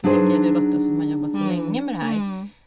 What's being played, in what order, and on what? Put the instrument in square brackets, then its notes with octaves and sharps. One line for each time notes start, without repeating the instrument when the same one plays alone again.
[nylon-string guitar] F#3 D4 D#4 G#4 C5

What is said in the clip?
Jag tänker du Lotta som har jobbat så länge med det här. Mm.